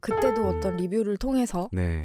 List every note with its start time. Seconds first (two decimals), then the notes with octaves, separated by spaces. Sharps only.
0.11 A4
0.17 G#4
0.25 A4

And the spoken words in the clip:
그때도 음. 어떤 리뷰를 통해서 네.